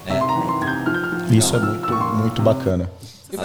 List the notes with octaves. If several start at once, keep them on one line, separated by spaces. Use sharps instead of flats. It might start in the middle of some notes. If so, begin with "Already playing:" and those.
C3 E5
C6
A#5
E3
C6
C3 G#6
G6
F3 F6
G6
F6
F3
C3
F6
F3 E6
E6
A#2 C#6
C6
A#2
C3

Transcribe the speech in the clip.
É? Vai ter. Isso é muito, muito bacana.